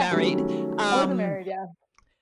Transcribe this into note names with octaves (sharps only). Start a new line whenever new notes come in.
D#3 F#3 G3 A3 C#4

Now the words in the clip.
married. Um, I wasn't married, yeah.